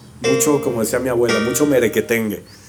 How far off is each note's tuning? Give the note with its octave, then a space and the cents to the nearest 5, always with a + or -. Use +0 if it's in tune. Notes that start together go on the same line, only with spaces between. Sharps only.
A#3 -25 C5 +0
D#4 -35 G4 -30 A#4 +0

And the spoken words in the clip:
mucho, como decía mi abuela, mucho merequetengue,